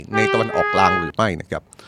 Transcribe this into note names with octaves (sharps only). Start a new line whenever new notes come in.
G4
G#4